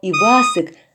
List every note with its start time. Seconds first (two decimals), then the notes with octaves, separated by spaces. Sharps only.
0.14 D#6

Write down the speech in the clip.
Івасик,